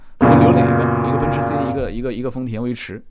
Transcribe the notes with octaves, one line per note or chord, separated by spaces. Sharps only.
F#2 A#2 C#3 B3